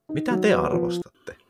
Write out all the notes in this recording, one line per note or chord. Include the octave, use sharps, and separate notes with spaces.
D#4
F#3
B3
F3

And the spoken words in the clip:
Mitä te arvostatte?